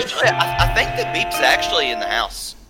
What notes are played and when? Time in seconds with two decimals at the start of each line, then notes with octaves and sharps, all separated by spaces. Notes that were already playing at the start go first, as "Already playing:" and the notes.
0.24 C3 F4 A4
1.34 D#4 D#5